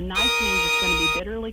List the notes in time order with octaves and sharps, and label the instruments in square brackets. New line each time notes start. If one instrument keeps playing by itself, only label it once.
[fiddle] A#4 D#6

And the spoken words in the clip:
knife means it's going to be bitterly